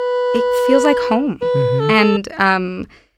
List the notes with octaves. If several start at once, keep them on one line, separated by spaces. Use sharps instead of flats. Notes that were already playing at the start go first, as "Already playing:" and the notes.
Already playing: B4
B4
A4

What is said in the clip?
it feels like home. Mm-hmm. And um